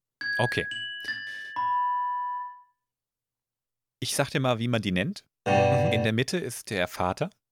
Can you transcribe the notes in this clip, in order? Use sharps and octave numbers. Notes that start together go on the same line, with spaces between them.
G#6
F#7
A6
B5
G2 B2 G3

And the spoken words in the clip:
Okay. Ich sag dir mal, wie man die nennt. Mhm. In der Mitte ist der Vater,